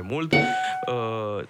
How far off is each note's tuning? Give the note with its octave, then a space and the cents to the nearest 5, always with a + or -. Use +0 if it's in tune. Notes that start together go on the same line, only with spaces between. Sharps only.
F#5 +20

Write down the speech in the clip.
mult. Uh,